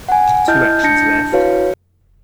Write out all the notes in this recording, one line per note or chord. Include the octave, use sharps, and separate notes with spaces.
F#5 G#5
E4 D#5 A5 F6 G6
D4 A5 G6 A#6 C#7
E4 F#4 B4 C#5 F5